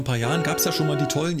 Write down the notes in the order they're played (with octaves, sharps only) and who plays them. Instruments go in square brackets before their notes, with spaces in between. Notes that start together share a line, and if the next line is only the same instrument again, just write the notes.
[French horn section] C#4 A4 B4 [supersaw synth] F#4 F6
[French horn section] E4 G4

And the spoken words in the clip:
ein paar Jahren gab es ja schon mal die tollen